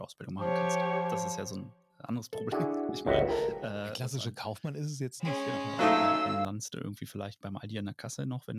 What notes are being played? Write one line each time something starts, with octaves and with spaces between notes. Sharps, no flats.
F3 G4 C#5
A4
D4 E4 F#4 G#4
G1 C#2 F#4 E5
A4 A#4 G5
G#3 C#4
F#3 A3 D#4 F5 E6